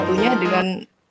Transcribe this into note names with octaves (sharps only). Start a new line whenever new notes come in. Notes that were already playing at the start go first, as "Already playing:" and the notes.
Already playing: F3 D#4 A#4 C5
F3 A#4
G#3 G#4